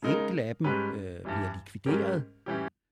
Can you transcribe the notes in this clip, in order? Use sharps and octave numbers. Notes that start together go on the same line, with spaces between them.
C#3 G#3 D#4 A#4
G#2 G3 C#4 G4 B4
G2 E3 G3
G#2 G3 C#4 G4 A#4
E3 G3 C#4 G4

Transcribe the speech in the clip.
enkelt af dem øh, bliver likvideret, mm.